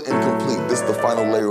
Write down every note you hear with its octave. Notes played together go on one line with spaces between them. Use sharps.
A2 F#3 A3 A4
B4
D5
C#5
D5
E5